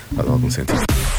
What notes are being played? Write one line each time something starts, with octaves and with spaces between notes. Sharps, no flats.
D3
A#2
F3
B2